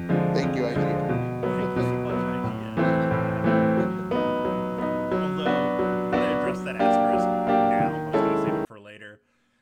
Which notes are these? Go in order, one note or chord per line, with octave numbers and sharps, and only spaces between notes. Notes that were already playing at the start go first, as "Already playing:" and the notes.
Already playing: F2
D3 F3 G#3
F2
D3 F3 G#3
B2
F#3 B3
B2
F#3 B3
A2
E3 A3 C4
A2
E3 A3 C4
F#3
B3 D#4
F#3
B3 D#4
F#3
B3 D4 F#4
F#3
B3 D4 F#4
F#3
A#3 D4 G4
F#3
A#3 D4 G4
D#3
G#3 C#4 E4 A4
D#3